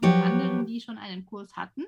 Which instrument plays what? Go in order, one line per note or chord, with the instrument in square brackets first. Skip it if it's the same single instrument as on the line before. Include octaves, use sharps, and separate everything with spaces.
[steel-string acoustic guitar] F3 F#3 G4 B4 C#5